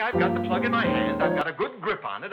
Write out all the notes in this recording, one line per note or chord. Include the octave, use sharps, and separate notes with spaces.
G2 F3 A#3 G4
A#2 G#3 C4
D#2 D#3 G#3 C#4 C5
F3 G#3 D#4 C#5